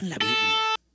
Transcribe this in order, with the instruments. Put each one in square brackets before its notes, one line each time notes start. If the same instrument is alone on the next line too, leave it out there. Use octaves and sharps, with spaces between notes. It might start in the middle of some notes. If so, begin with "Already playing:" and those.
[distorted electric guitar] A4